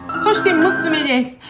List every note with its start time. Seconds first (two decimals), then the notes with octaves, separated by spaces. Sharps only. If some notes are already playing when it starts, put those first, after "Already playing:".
Already playing: F2
0.09 E6
0.14 E3 F6
0.35 C3 G6
0.49 F#6
0.57 G#3
0.62 G6
0.78 E3
0.92 G#6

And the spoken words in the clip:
そして6つ目です。